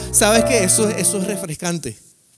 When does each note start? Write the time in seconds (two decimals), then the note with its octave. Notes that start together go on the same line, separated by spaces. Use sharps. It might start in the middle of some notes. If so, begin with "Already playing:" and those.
Already playing: B1
0.34 A#2 D5 E5
0.78 F3
1.22 F3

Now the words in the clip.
¿Sabes que eso, eso es refrescante?